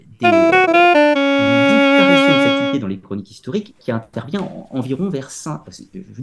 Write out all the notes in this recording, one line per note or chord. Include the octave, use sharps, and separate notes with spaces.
F4
E4
F#4
E4
F4
D4
C#4